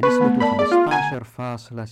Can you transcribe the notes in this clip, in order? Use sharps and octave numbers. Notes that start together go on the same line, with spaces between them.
B3 B4 C#6
A3 B3
A#4 D5 A5 B5
G#4 D5
F4
D3 F#5 G#5 A#5